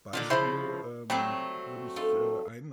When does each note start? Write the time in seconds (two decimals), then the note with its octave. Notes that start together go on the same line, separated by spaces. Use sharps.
0.13 A#2 D3 D#4 F4 D5
0.30 C#3 F3 E4 C5
1.10 F#3 G3 A3 C4 C5
1.96 D#4 F4 A4